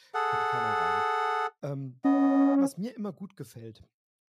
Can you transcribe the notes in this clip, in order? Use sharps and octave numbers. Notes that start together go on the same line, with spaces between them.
G#4 A4 F#5
B3 C#4 D#5